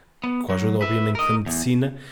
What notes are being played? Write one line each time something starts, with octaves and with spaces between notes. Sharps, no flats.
B3
F#3
B4 E5
A#4 D#5
E2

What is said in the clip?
com a ajuda obviamente da medicina,